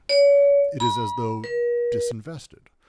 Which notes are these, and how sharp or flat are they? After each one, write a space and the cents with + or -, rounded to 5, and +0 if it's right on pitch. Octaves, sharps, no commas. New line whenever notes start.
C#5 +35
B5 -45
A#4 +45